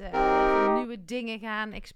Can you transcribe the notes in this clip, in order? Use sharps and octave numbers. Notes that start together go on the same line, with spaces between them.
C4 D#4 G4 A#4